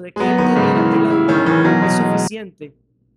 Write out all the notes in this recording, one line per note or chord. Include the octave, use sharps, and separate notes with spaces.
G#3
F#3 B3
D#3 B3
G#2 C#3
E3
A2
E4
D#3 C#4
E3 C#4
B2 F#3
B2
G#3